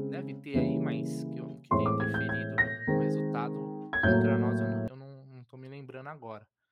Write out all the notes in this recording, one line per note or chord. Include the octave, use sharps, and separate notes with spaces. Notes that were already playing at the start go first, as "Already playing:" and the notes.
Already playing: C#3 G#3 C4
C#3 E3 G3 A#3
A2 E3 G#3 C4 C6
D6
G#6
G6
G#6
A#6
D#3 G#3 C4
G#6
A2 F#3 A#3 G6